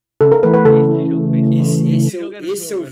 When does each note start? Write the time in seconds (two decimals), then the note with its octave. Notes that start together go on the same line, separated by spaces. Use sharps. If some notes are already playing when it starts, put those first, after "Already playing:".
0.21 C#3 A4
0.32 A#4
0.43 E3 A3 B4
0.54 B4
0.65 C#3 A4
0.87 E3 A3